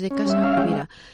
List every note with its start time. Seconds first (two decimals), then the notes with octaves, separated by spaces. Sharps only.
0.11 C#4
0.25 G3 E5
0.42 C#4 F5
0.58 G#3 G5